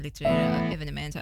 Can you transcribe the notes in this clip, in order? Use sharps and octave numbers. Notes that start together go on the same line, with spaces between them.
A2 E3 B3 E5